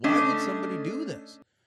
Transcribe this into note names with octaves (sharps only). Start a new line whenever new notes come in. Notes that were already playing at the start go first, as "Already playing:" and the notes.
A3 C#4 D4 D#5